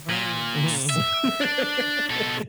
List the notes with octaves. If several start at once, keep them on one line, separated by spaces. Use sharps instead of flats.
A#2
E5
D4
B2 A4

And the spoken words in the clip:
1st Mhm.